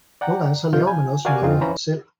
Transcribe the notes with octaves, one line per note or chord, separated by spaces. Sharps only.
D5 F#5 G5 A#5
C3 F3 F4 F6 G6
G#5
F#4 A#4 D5 F5 G#5
F2 C4 D#4 F4
E3 C#4 C5 A#5 B5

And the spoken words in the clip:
nogle gange så laver man også noget selv